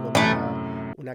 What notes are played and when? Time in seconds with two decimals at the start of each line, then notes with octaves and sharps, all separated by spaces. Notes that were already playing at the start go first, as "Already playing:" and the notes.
Already playing: A2 C3
0.15 F#2 A2 E3 A3